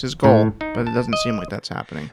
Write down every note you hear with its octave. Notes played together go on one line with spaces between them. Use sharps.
A2
D#4
A5
D#5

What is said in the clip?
His goal. but it doesn't seem like that's happening.